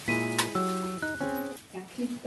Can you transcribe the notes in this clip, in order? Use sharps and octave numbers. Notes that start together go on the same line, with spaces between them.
A#2 G#3 E4 B6 D#7
F#3 G4 E6
D#4 F#6
C4 C#4 G#4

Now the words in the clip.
Jag